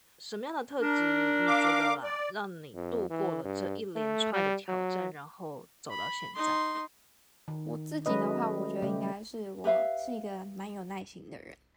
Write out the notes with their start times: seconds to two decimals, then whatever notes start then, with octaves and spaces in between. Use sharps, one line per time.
0.82 D4 A#4
1.47 F5 D6
2.04 D5
2.75 F2
3.10 E3
3.44 G2
3.96 A3
4.33 G3
4.68 F#3
5.90 B5
6.35 D#4 C6
7.48 D#3
8.06 F#3 G#3 A3 C#4 B4 D#5
8.82 C#3 G3 A3 G4
9.64 G4 B4 E5 F5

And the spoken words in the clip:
什么样的特质你觉得啦，让你度过了这一连串的挑战，然后走到现在？我自己的话，我觉得应该是我是一个蛮有耐心的人。